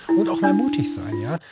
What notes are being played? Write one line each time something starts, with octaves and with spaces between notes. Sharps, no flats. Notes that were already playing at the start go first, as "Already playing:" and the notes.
E4
D4
F4